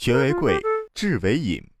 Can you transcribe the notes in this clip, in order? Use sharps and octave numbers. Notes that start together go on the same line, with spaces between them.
A#4
F4
G4
A4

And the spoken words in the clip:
学为贵，智为引，